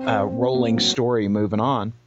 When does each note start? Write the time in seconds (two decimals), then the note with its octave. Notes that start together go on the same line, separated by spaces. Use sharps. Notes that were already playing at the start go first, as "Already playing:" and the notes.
Already playing: C4
0.32 C4
0.54 A#3
0.76 F#3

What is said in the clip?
uh, rolling story moving on.